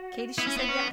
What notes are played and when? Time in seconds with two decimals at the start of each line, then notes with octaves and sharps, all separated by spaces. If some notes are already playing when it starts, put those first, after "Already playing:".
Already playing: F#4
0.38 B3 E4
0.47 C#4
0.57 B3
0.69 C#4